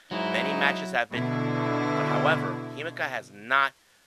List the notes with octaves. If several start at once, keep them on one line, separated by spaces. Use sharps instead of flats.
G#2 F#3 D#4 E4
B2 D3 E4